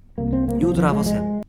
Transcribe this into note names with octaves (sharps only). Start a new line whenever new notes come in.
C2 C3 A#3
C4
A#3
F3
F3
G#3
G#3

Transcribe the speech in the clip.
E eu adorava o Sam,